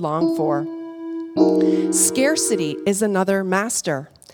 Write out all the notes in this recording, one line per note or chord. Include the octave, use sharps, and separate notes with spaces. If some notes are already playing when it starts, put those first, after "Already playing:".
E4
F#3 D#4 E4 F#4 G#4 A#4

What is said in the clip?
long for. Scarcity is another master.